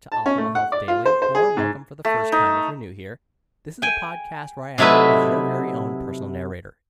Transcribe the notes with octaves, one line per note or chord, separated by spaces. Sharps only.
A5
C#4
A3
F#5
D5
F4
C5
C5
G#4
G#2
A3
D#4
G5 G#5
C3 F#3 A3 D#4 E4 B4